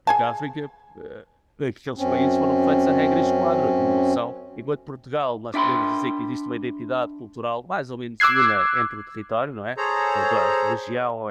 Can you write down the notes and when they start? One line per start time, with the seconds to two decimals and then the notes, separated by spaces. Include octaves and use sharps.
0.07 G#4 G#5 A5
1.98 F#2 C4 C#4
5.54 D4 E5 G5 B5 C6
8.20 D6 E6 F#6 G#6 C7
9.77 G#4 A4 C5 C#5 A#5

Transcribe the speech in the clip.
porque a África. Uh, aqueles países foram feitos a regra e esquadra, não são. Enquanto Portugal, nós podemos dizer que existe uma identidade cultural mais ou menos una entre o território, não é? a religião